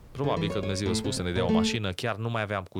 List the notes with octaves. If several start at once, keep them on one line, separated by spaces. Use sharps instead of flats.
D3
E3
C#5
C#5
A2
C3
C4
A#2
A3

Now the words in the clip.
probabil că Dumnezeu a spus să ne dea o mașină, chiar nu mai aveam cu